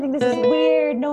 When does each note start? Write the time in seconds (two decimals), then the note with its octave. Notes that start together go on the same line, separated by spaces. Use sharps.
0.21 B3
0.32 E4
0.43 B4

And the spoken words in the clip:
think this is weird. No